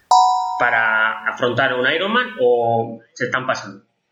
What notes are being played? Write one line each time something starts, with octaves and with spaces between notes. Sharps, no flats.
F#5 A#5 B5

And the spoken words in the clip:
para afrontar un Ironman o se están pasando?